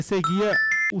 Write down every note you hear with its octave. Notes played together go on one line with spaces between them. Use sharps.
E6
A6
C7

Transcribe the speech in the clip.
seguia o